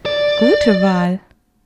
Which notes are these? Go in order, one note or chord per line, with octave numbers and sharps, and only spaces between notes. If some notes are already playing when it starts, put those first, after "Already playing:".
D5